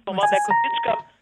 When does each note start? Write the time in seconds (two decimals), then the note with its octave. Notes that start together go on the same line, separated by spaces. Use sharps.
0.23 G#5
0.51 A#5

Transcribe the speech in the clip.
On va d'à côté. Je suis comme,